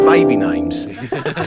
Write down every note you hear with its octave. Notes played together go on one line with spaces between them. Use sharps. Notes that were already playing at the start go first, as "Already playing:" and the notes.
Already playing: F2 E3 A#3 D4 G4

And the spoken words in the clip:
baby names.